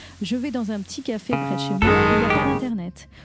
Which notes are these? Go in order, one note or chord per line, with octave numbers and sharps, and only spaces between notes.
C#3
G#1 F#2 D#3 G#3 A4
C#3 G4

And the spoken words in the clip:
je vais dans un petit café près de chez moi où il n'y a pas d'Internet,